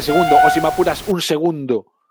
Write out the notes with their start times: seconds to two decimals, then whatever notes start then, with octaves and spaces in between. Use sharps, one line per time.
0.09 F5
0.28 F#5